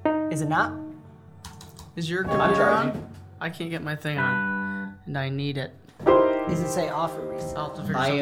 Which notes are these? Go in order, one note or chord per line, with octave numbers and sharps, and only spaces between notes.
D#4
C#3 G4 C#5 D#5
G2 B4
D#4 E4 G4 A#4 C5 C6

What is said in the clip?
Is it not? Is your computer charging. on? I can't get my thing on, and I need it. Is it say off or reset? I'll have to figure I something